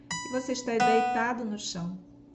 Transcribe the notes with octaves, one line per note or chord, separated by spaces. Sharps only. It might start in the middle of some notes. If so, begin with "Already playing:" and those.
B5
B3